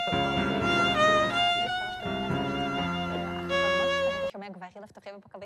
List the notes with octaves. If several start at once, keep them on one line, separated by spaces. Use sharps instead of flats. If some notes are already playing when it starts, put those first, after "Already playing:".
Already playing: F5
C#2 C#3
C2 C3
A#2 F5
D#5
F5
F#5
C2 C3 F5
C#2 C#3
F2 F3
C#5